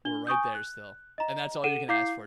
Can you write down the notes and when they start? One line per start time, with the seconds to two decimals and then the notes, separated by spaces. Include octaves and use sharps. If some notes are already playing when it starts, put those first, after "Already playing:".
0.05 D4 G7
0.27 G#5 C#6 D#6 G6
0.55 F#6
1.18 D#5 A#5
1.64 A4 F#5 D#7 E7
1.89 E4 F5 D6 G6 C7